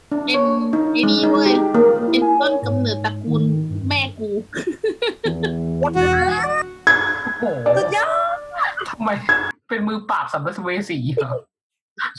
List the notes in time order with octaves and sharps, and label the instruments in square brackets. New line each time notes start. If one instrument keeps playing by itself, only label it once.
[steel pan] D4
C#5
D#4
G#3
D#4
G4
A#3
[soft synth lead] E4
G#5
C#5
G#2
D#3
G2
[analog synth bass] E2
[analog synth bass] E1 [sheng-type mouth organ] F#4
[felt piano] G#6
D5
G#6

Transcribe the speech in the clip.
เป็นไอ้นี่เว้ยเป็นต้นกำเนิดตระกูลแม่กูโอ้โหสุดยอดทำไมเป็นมือปราบสัมภเวสีเหรอ